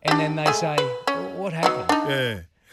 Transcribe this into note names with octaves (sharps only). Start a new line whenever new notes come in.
D4 G4
G#3 A3 G#5
B4
C#4
F#3 B3 D#4
D4 D#4